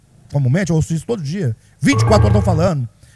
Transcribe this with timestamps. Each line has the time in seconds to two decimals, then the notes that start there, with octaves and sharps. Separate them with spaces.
1.93 A2
2.00 A#2
2.07 E2